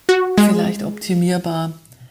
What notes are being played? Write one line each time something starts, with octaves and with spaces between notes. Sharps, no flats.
F#4
G#3